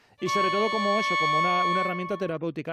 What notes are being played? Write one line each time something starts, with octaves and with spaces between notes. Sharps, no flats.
D5 C#6